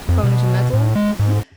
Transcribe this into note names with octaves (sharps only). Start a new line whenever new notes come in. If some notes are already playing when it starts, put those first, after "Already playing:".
F2
B2
A2
G#3
G#2